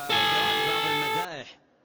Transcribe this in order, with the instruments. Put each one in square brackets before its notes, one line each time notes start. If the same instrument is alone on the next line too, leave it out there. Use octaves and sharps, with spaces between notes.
[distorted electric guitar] A4 G#5